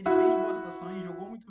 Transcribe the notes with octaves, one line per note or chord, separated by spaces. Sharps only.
E4 F#4